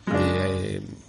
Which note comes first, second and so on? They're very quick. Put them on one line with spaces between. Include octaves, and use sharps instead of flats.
G#3 C#3 D4